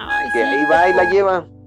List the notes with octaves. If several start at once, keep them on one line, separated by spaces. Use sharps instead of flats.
G#5
G#5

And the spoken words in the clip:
que ahí va y la lleva.